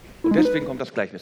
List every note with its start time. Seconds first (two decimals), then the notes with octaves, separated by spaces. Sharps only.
0.24 E4
0.31 G#3
0.38 D#4
0.45 B4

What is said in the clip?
Und deswegen kommt das Gleichnis.